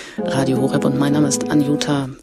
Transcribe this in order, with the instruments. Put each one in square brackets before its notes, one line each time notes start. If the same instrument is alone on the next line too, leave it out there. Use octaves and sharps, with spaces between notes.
[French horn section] F3 [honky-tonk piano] G#3
[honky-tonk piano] E3
[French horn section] B3
[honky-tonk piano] G#3
G#3
E3
A2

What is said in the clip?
Radio Horeb. Und mein Name ist Anjuta